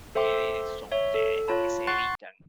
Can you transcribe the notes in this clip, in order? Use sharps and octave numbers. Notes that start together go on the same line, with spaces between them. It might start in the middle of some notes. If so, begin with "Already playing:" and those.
A4 C5 E5 G5 C6 D6
C#5 E5
A4
F4 C#5 A5 B5
F#5 C6 C#6 F#6 A6 C7